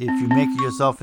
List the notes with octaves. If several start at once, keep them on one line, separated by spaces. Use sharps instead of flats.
C4
C4
C#6